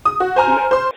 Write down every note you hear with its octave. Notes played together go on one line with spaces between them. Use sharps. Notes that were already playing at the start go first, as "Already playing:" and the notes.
D#6
F#4
C5 G#5 A#5 F6
C5 C6